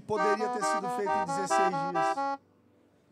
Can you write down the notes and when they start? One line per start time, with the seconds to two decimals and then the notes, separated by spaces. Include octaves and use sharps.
0.16 D#4 G4
0.39 B3
0.61 D#4 G4
0.82 B3
1.06 D#4 G4
1.28 C#4
1.50 E4 G4
1.72 C#4
1.94 E4 G4
2.16 C#4